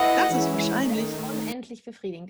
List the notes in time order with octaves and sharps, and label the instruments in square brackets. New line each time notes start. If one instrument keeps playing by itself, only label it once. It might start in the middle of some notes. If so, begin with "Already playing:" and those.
Already playing: [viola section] A3 E4 B4 D#5 [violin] F#5
[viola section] E3 G#3 C#4 E4
D#3 A3 D#4